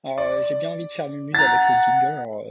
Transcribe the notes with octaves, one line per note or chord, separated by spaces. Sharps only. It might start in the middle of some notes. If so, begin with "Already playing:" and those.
D5
F#5 A#5 A6